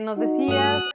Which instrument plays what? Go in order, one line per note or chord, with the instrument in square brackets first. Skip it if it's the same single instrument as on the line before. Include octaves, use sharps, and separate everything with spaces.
[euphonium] D#4 [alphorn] F#4
[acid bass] G2 [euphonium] A3 [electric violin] D#6 F#6